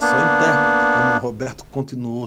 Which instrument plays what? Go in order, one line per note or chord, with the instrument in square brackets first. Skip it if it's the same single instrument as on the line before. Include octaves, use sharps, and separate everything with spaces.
[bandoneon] A#3 B3 D4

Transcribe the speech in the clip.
só intérprete, como o Roberto continuou